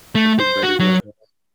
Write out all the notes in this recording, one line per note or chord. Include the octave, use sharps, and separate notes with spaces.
A3
C5
F#4
F#3